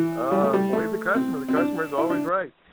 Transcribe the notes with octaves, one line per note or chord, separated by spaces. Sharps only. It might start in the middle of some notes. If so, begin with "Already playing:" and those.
Already playing: E3
G3
A3
G3
A3
C4
C4
D4
E4
D4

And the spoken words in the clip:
Uh, believe the customer. The customer is always right.